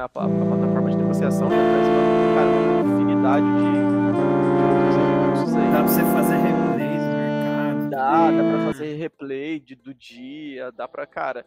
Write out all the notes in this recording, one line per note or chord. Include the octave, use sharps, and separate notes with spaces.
A2 E3 G3
E3 A3 D4 F4
A#2 G3 D4
C#3 G3 D4 F4
E3 G3 A#3 C#4 F4
D3 A3 D4
E3 A3 E4